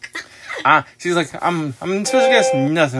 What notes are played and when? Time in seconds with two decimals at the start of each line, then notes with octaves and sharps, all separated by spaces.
2.07 C5 G5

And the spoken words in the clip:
uh, she's like, I'm, I'm a special guest. Nothing.